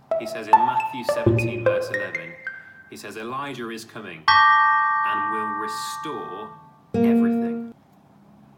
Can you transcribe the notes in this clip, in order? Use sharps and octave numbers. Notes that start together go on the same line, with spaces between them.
E5
A5
E7
D5
A#2
D#7
C5
A#6
C7
G6
A5 C#6 D6 G6 A#6 B6
A#3